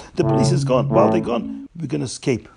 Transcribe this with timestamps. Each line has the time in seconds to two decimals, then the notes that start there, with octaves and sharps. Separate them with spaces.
0.22 A2 C#3
0.40 C#3
0.56 C#4
0.73 C#3
0.91 A2 A3
1.08 C#4
1.24 A3
1.42 C#4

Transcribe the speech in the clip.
The police is gone. While they're gone, we're going to escape.